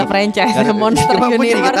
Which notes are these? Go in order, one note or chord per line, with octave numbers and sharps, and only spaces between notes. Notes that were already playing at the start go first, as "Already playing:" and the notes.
Already playing: D4 F#4 A4
A4 F#5 A5
A4 F#5 A5
D4 F#4 B4